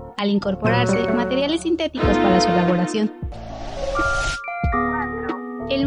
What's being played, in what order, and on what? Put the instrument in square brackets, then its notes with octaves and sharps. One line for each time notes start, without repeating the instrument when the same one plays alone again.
[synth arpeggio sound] A#2 C5 D#7 [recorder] F#3
[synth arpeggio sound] G3 C#7
A3
[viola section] A3 B3 D#4 F4 A4
[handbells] C#5
D6 F6
F5 D7
B3 G#4 D6 D#6 A#6